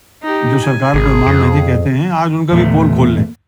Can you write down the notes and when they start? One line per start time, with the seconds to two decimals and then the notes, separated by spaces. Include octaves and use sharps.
0.23 D#4 G4
0.62 G#5
0.94 G#1 G#4
1.27 F2
2.52 E2 A#2 A3